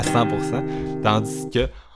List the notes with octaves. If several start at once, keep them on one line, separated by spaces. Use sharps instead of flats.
C3 D#3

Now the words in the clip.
100%. Tandis que